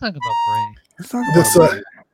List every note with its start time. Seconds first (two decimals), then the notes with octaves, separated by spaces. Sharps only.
0.22 B5
0.30 A#5
1.21 A5
1.59 A#5